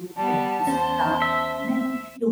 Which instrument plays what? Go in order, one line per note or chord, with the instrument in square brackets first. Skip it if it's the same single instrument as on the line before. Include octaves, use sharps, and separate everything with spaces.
[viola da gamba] G3 B3 [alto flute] A5
[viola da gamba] E2 C5 [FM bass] C#4
[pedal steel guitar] E5